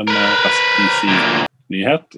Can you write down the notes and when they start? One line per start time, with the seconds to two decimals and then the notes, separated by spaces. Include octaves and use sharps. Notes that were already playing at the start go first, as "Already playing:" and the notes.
0.08 A#4 B4
1.08 D2 A#2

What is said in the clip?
en eh, rask DC-nyhet,